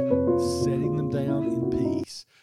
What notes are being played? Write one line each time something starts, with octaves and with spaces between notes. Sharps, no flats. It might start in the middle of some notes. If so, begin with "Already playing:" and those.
Already playing: C3 C#5
F2 B4
F2 F4
F2
A#2 F4
G#3
F4
C4
A#2
C#4 E4
A#3 F4
C3 F#4
E4
C#4
D#4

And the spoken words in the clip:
setting them down in peace,